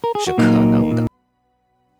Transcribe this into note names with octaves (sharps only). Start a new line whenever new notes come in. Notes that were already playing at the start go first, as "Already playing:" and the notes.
A#4
G#4
F#4
A#2 F#3 A#3 D#4
A#2